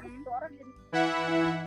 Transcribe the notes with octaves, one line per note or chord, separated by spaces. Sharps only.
E3 E4 E5 F#5